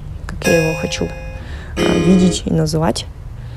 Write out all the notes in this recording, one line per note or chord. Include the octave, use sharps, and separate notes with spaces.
C5 F5 G#5 A5
G#2 F3 C6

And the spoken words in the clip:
как я его хочу а, видеть и называть.